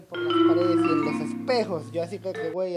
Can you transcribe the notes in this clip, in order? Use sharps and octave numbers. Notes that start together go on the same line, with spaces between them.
A2 F4
E4
F4
A2
E4
F3 E4
D4
A#3
F3 C4
A2
A2
F3
F3 A4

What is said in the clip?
por las paredes y en los espejos. Yo así que, que güey,